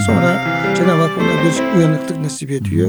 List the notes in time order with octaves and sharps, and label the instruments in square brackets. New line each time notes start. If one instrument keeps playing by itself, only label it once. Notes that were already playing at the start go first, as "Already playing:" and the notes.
Already playing: [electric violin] F5
[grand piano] C3
E3
G3
[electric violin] D5
[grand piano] A3 [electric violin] C5
[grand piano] C4
[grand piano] C4 [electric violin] E4